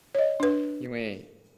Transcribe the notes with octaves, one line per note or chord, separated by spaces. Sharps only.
C#5 D#5
D4 B4